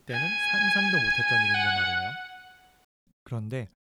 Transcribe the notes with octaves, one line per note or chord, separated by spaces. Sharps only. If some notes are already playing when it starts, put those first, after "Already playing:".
G#5
G#5
F#5